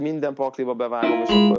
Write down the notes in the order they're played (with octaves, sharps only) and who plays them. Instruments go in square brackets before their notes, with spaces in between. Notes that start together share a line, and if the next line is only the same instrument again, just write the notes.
[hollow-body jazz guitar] E4 F4 A#4
[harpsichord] G#3 B5